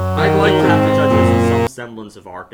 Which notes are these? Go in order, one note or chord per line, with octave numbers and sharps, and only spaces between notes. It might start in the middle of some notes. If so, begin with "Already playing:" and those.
Already playing: F#2 F#3
D#3
G#2 C4
F#2 A#2